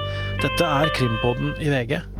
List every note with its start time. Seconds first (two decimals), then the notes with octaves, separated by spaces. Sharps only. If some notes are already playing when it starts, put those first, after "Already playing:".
Already playing: D5
0.39 C5
0.84 D5
0.97 C5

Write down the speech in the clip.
Dette er Krimpodden i VG.